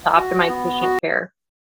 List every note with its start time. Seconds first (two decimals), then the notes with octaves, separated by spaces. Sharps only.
0.16 F#4
0.49 B3
0.82 F#4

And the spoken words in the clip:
to optimize patient care.